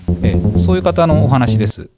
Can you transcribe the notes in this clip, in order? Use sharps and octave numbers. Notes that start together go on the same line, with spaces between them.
F2
F2
F2
G#2
F2
F2
G#2
A2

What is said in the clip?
ええ、そういう方のお話です。